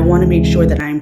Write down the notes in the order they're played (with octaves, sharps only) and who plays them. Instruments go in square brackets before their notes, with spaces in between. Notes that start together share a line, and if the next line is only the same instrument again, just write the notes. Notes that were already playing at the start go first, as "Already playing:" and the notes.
Already playing: [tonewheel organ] D2 C3 E3 G#3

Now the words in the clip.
want to make sure that I'm